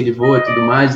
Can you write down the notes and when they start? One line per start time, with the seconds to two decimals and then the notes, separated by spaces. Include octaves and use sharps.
0.22 D#5
0.46 D5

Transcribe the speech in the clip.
ele voa e tudo mais.